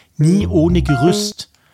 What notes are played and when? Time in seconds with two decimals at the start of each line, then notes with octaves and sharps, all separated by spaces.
0.21 D#3
0.41 F2
0.69 C2
0.89 F5
1.07 G#3